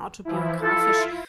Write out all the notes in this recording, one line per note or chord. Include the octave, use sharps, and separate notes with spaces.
E3 F3 E4
E4 F4 A4